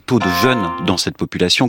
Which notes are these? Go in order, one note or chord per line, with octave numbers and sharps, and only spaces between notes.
A#3 C4 F4